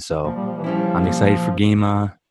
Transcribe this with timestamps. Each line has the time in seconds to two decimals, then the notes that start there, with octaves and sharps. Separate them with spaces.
0.25 A#2 F3
0.36 G3
0.46 F3
0.58 E3
0.64 F3 G3 C#4 E4
1.04 A#2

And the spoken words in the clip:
So I'm excited for game uh